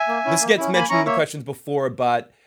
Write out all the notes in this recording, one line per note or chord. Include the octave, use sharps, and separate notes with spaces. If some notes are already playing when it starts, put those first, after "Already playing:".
Already playing: E5 G#5
A#3
C#4 E4
A#3
C#4 E4
A#3 G#5 B5
C#4 E4 A#5 C#6
A#3 C#5 E5